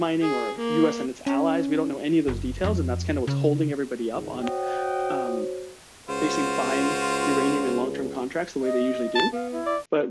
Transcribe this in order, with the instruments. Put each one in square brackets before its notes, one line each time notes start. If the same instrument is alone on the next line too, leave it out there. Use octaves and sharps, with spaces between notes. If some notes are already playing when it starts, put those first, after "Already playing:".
[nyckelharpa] G#4
A#3
[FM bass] C#4
F#1
F2
C#3
[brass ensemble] G#1 C#2
[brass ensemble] F#4 C5 C#5 [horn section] D#5 F#5 G5
[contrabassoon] C#2 [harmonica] F4 F#4 C5
[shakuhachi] D#5
[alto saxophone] A5
[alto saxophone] B3 [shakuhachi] F5
[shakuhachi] E4
[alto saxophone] D5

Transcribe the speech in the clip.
mining or U.S. and its allies. We don't know any of those details, and that's kind of what's holding everybody up on um, basically buying uranium in long-term contracts the way they usually do. But